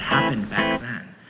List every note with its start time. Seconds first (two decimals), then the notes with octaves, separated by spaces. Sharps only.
0.11 E3 A3 C4 E4 B4
0.57 E3 A3 C4 E4 B4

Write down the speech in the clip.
happened back then.